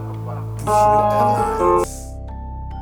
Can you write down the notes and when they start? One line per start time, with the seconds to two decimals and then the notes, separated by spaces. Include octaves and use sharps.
0.67 G#3
0.99 G#5
1.20 A#3
1.38 A4
1.60 F3